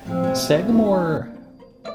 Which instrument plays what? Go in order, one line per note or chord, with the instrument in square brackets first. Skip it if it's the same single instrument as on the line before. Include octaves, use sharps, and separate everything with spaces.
[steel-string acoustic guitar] A2 F3 G#3 [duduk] C4
[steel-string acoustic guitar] B2 G#3
[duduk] A3
[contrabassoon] E1 [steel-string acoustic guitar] D#4
[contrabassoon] C#2 [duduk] C#4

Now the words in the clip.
Sagamore,